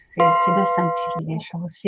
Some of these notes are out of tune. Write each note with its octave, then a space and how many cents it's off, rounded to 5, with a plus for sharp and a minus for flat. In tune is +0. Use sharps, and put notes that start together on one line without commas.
B4 +0 F5 -15 C6 +0